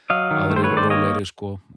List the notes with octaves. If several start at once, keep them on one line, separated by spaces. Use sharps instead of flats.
F#3 D#5 F5
D#3
A3
C5
B4 C#5
D#3
C5 D5
A#3 C#5 D#5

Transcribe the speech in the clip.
Aðrir rólegri sko.